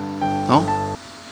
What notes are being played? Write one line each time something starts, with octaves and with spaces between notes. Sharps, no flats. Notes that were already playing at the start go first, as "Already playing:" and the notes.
Already playing: G2 D3
G1 G5
G1
A5